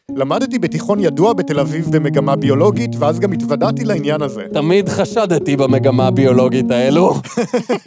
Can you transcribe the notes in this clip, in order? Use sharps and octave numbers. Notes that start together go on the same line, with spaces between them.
C#4
A#3
A#3
C#4
C#4
D#3
D#3
G#3
A#2
A#2
A#3
A#3
C#3
G#3
C#5
G#3
C#5
G#3
F#4
A#2
F#3
A#3
A#3
F#3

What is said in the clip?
למדתי בתיכון ידוע בתל אביב במגמה ביולוגית, ואז גם התוודעתי לעניין הזה. תמיד חשדתי במגמה הביולוגית האלו.